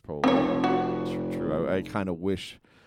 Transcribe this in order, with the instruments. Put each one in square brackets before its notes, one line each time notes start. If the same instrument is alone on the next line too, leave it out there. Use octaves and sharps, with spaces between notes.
[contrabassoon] F1 [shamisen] C4 C#5
[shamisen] F#4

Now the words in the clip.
probably tr- true. I, I kind of wish